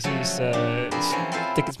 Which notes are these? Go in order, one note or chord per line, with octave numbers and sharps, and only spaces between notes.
C#3 F3 F#3 A3 A4 C#5
A#2 D4 G4
F3 C4 D4 G#4 A#4 B4
E3 F3 C4 C#4 A#4
C4 E4 F4 A4 B4 C5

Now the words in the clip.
siis, siis tekitas